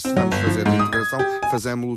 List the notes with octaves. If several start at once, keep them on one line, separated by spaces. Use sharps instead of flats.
C4
F#3
G1
F3
G#2
D#6
G#6
G4
G#5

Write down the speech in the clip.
se vamos fazer a integração, fazemos-lo